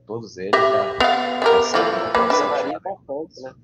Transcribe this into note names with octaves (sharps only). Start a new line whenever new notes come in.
G4 D#5 E5
B3 F5
B3 G4 A#4
E3 F3 A3
A#3 B4
D4 B4